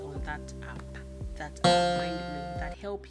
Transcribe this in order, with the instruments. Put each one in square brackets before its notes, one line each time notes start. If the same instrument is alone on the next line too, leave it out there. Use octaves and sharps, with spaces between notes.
[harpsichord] F3